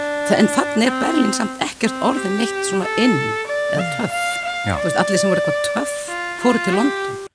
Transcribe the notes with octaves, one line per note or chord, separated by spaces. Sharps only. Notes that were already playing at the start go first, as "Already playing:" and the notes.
Already playing: D4
C4
C4
G4
A4
D5
F5
F5
F5
D5
F4
F4
G4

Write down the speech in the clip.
en þannig er Berlín samt ekkert orðin neitt svona inn eða töff, Já, þú veist, allir sem voru eitthvað töff fóru til London.